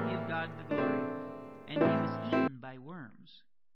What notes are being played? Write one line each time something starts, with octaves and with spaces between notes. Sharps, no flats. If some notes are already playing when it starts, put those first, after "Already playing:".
Already playing: A2 E3 G3 A#3
D4
A3 C4
D4
A2 E3 C4 E4
C4 E4